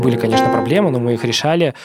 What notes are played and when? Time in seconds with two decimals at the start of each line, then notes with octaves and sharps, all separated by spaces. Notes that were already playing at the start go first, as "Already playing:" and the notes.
Already playing: A#2 F#3 A#3
0.32 C4